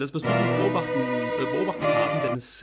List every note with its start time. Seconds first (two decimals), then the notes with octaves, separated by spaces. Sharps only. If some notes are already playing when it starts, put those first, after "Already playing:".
0.23 B2 E3 F4 A#4 D5 E5
0.55 D#4 B4
1.78 D#3 D4 F4 G4 D5 D#5